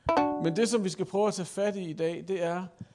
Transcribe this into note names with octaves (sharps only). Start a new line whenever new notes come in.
E4
D4 F#4